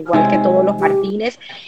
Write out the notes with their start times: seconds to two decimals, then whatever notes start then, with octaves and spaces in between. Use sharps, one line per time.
0.13 C3 G#3 D#4 C#5 G#5 E6
0.80 G4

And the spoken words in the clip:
igual que todos los Martínez.